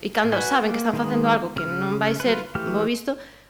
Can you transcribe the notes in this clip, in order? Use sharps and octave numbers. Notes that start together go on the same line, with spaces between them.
F#4 B4 G#5
A#3
D#3 G#3 B3
C#3 F6
F4 B4
E3 A3 G4 F6